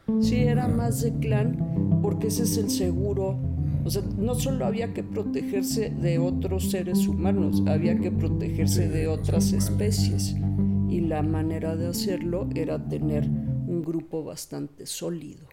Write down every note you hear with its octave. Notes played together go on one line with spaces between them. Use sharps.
A3
A1
D3
G2
A1
C3
D2
D2
C3
E3
E3
G2
E3
G2
G2
G2
G2
C4
E2
C3
C3
C3
E2
D3
A1
A1
G2
A1
D3
G3
G3
G2
G2
G2
C4
C4
C4
D2
D2
D3
C4
E2
E2
G3
G3
G3
E2
G2
G2
G2
D3
A3
G2
G1
E3
G1
G2
G1
G1
G1
G1
G3
G1
G2
G1
G2
G2
G1
G2
G3
G1
G2
G2
G1
G2
G2
G2
C3
A3
D4
C2
C3
D4
D2
D2
D2
C3
C3
C3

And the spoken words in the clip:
sí, era Ajá. más de clan porque ese es el seguro. Mm. O sea, no solo había que protegerse de otros seres humanos, había que protegerse Mm. Sí, de otras animales, especies. Y la manera de hacerlo era tener un grupo bastante sólido.